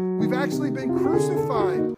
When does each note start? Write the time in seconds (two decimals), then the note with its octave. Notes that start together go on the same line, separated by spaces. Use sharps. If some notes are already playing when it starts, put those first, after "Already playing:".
Already playing: F#3
0.20 D#3
0.52 C3
0.82 C3
0.89 F4
0.96 F#4
1.04 G4
1.13 D3 G#4
1.37 A4
1.43 D3
1.54 G4
1.60 F#4
1.75 A#3 D#4